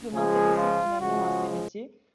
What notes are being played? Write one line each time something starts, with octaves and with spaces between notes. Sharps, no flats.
C#3 F3 G#3 G#4
F4
C#3 F3 G#3 F#4